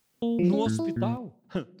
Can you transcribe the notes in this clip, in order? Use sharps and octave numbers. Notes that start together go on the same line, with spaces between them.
A#3
F3
C#4
A2
E4
A#2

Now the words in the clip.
No hospital,